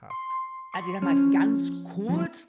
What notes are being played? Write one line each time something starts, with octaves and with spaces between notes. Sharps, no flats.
C6
C6 C#6
F3 C#4
F3 G3